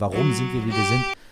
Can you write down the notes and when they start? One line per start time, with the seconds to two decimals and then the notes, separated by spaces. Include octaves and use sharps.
0.12 F#3
0.71 G4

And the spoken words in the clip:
warum sind wir, wie wir sind.